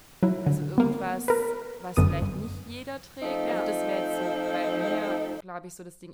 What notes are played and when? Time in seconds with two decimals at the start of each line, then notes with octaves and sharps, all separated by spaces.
0.23 F#3 E4
0.46 D3
0.78 A#3 B3
1.28 A#4 B4
1.96 G1 F#2 D3 B3 D#6 D#7
2.22 G2
3.21 F3 A3 C4 D#4